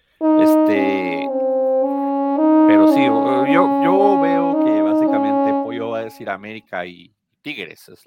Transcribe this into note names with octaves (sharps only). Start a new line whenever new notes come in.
D#4
C#4
C4
C#4
D#4
C#4
C#4
C#4
D#4
C#4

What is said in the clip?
Este, pero sí, yo, yo veo que básicamente Pollo va a decir América y Tigres, es